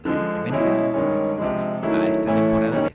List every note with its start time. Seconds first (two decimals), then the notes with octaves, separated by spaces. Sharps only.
0.05 D3 F3 G#3
0.50 B2 G#3 C#4 E4
0.94 G2 D#3 G#3 C#4
1.38 C3 F3 G#3
1.82 D#3 F#3 A3 C#4 E4
2.27 A2 E3 A3 C#4 E4
2.71 D#3 G3 A#3 C#4